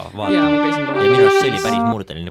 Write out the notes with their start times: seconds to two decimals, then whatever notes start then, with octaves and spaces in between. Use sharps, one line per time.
0.23 D4
0.95 G4
1.66 A#3